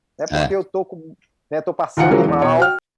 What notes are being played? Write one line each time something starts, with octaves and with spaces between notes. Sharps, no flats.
D2 E3 D#4 F4 F#5 C#7
C#3 E3 F#3 G#3 A#4
E2
B2 C#5
F#4 G5 F6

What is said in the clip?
Não é porque é. eu tô, com, né, tô passando mal,